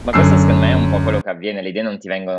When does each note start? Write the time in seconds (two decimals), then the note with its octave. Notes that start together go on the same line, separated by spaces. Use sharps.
0.13 F#2 D3 E6 C7